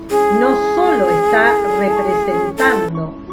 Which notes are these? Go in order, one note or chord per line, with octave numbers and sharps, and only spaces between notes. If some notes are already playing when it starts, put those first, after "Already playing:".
G#4
A4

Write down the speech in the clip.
no solo está representando